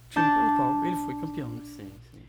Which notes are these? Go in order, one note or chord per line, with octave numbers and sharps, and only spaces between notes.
D4 A5 G6